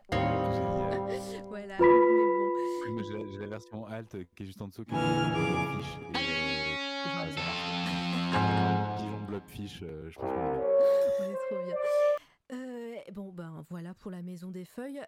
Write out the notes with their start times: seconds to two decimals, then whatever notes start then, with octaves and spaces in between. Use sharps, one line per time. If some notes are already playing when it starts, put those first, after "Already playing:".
0.12 D#2 A2 G3 C4 D#4 C#5 F5
1.79 F4 B4 B5 B6
4.88 A#2 D3 E3 G#5 F6
5.33 F2 C#3 G#4 D6
6.15 C#4
7.37 F2 A4
8.33 G#2
10.17 C2
10.59 C#5
11.32 C5
11.73 D5